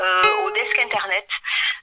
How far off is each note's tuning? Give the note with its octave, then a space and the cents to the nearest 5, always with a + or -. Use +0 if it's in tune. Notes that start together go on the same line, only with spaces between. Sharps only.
G#4 +30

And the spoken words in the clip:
au desk internet.